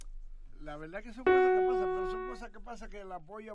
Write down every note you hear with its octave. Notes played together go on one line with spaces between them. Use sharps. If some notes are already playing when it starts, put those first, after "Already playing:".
F#4